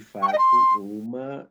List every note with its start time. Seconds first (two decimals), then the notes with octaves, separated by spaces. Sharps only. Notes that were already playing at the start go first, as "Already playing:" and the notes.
0.22 C#6
0.27 G5
0.33 D#5
0.38 C6